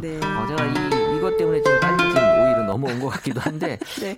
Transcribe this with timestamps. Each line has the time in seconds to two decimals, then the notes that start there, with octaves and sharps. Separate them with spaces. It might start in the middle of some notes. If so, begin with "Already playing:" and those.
0.22 G3
0.58 B2
0.75 F#3
0.91 A4
1.65 C5
1.82 F3
1.99 F4
2.16 E5